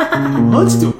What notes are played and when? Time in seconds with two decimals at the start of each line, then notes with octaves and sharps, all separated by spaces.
0.14 C#3
0.37 A#2
0.61 A#2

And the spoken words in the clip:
マジで思う。